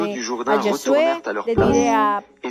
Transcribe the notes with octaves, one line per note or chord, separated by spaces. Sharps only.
G4
G#3
C#4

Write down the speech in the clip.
eaux du Jourdain retournèrent à leur place et